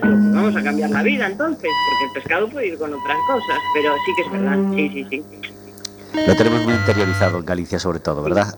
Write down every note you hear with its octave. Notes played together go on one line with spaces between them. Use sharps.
G#2 F#6
B5
B5
G3
D#4 D#5
G2 F6 B6